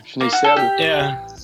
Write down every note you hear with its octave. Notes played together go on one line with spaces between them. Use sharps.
A#3
F#4
A4
G4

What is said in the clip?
Chinês cego. É.